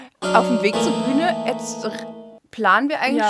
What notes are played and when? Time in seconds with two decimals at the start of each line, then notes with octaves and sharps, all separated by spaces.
0.22 F#3 D4 D#4 F5
0.73 E3 A3 A#3 D#4